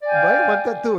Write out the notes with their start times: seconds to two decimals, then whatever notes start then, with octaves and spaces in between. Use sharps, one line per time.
0.02 D5
0.05 G#5
0.09 G5
0.12 F5